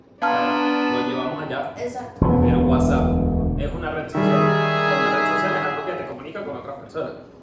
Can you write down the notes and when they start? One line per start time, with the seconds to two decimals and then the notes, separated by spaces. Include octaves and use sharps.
0.22 B3 D4 F5 A5 A#5 C6 F6 G#6
2.21 E1 D2 B3
4.15 D#3 G3 G#4 E5